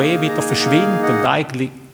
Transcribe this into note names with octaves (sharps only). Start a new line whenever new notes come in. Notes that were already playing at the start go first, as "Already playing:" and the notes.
Already playing: A#3 D#4 G#4 F5 G#5
A#5
G#5
F#5 A#5
F#5
F5 G#5
D#5 F#5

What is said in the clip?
eh wieder verschwindet und eigentlich